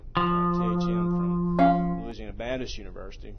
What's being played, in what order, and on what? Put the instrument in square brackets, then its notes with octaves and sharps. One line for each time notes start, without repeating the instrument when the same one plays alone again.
[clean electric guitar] F3
[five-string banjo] C#4 F5